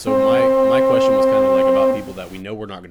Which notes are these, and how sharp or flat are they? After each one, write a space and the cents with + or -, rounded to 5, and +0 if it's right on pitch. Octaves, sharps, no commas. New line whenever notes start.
C4 +20